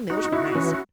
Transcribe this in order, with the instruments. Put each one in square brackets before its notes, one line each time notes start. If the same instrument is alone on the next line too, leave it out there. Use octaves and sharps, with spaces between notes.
[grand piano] D#4 [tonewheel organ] F#4
[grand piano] D#4
[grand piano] E4 [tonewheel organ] F#4
[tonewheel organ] E3 [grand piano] C#4